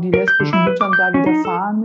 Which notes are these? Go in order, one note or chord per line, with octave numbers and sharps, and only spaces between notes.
A#4
G6
D3
E4
B4
D6
G6
C#4
D#4
A4